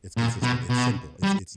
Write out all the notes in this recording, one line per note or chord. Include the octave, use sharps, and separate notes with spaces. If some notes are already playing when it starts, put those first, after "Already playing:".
A#2
B2
B2
G3